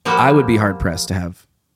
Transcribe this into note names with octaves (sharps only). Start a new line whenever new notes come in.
F3 G3 A#3 F#4